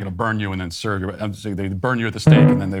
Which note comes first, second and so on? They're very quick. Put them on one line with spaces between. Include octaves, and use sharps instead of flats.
D#3 D3 B3